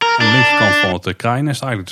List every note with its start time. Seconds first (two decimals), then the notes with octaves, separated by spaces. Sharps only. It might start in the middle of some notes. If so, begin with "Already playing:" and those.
0.02 A#4
0.21 D4